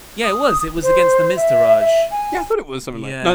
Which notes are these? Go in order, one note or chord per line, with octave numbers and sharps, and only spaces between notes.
D#6
C5
E5
E5
G#5